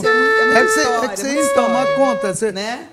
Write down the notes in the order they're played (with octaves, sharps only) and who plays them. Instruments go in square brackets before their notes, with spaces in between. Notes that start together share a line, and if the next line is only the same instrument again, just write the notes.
[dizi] A4
C#5